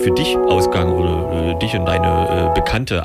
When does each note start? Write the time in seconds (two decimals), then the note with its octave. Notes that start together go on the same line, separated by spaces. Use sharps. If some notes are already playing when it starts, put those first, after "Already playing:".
Already playing: B2 A4
0.09 F#3
0.34 B2 G#4
0.59 F#3 A4
0.85 C#3 A4
1.10 E3
1.35 C#3
1.61 E3
1.86 C#3 G#4
2.11 E3
2.30 G#4
2.37 C#3 A4
2.52 A4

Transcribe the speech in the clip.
für dich ausgang oder äh, dich und deine äh, Bekannte.